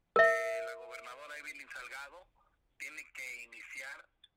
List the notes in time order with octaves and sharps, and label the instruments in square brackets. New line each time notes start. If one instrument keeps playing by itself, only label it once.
[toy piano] A#4 E5